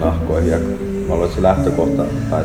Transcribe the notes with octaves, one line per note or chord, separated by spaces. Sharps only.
E2 B3 D4
B3
E2
B3
G3
G3
D2
D2
C#3 C#4
D4
C#3 A3 C#4
A2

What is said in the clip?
nahkoihin. Ja mä luulen, että se lähtökohta tai